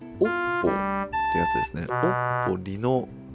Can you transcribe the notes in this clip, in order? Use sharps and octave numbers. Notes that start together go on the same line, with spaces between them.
F4
G3
A5
B2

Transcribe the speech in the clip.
OPPO っ てやつですね。OPPO リノ